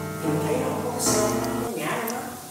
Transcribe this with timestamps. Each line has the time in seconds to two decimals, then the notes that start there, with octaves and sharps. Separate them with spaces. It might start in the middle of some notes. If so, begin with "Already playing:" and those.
Already playing: G2 D#3 A3
0.24 G2 D#3 A3
1.06 C2 A#2 A3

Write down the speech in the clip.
thì mình thấy nó không có cái self nó không có ngã trong đó